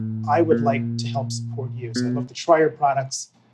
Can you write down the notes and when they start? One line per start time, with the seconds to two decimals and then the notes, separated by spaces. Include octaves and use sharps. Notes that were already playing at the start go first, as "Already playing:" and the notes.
Already playing: A2
0.51 A#2
1.96 B2